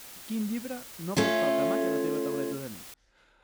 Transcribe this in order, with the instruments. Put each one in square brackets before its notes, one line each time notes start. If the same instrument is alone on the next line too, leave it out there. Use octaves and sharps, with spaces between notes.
[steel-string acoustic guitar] A3 C#4 F4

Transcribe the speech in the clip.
Quin llibre no pot faltar mai a la teva tauleta de nit?